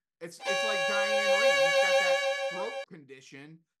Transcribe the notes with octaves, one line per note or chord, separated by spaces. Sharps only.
C#5 G5